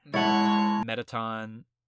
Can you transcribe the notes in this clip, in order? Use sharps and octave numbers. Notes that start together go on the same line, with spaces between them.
G#3 E4 C#5 F#5 A5 C#6 A6